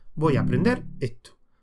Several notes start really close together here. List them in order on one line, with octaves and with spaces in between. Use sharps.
D3 B3 A2 F#3